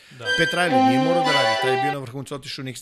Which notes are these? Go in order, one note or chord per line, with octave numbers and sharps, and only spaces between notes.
B4 G6
C4 G5
C#5 E5 G5 B5 F#6 A6
G4